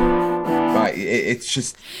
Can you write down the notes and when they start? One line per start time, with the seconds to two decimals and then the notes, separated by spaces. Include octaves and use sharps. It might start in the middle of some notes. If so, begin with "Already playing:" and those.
Already playing: F3 B3 D4
0.45 E3 B3 D4